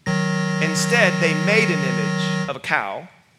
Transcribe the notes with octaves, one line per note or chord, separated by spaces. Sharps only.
D#3 F#3 A#6